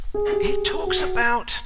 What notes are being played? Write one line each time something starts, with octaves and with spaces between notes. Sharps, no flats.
G#4
G4
F#4